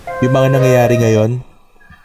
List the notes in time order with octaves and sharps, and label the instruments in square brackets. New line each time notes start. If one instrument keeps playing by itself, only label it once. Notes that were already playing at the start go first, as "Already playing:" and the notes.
[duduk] C5 [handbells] F5 C7
[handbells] B4 [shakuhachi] D#5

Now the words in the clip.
Yung mga nangyayari ngayon,